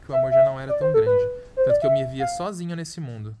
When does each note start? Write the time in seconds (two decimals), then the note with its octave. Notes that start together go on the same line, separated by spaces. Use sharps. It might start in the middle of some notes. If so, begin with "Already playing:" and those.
0.12 E5
0.31 E5
0.69 D5
0.81 C5
0.94 A4
1.06 B4
1.57 C5
1.69 D5
1.82 E5
2.20 F5